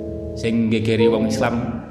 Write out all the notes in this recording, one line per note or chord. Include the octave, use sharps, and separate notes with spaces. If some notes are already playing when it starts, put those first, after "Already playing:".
Already playing: A2 E3 G#3
C#3 E3 A3 C4 A#4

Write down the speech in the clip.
sing gegeri wong Islam